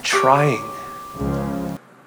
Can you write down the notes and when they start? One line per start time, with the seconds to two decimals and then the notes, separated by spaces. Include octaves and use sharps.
0.13 G4 C#5 D#6
1.15 C#2 C#3 F3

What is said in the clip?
trying?